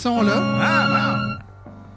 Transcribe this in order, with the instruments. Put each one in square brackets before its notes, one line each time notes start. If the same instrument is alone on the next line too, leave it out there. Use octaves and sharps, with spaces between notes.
[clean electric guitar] B1 G#2 G#3 [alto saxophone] C#4 [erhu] F6